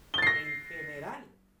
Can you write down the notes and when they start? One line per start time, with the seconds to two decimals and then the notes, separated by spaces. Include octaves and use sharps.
0.14 G7
0.18 A6
0.22 C7
0.27 A#6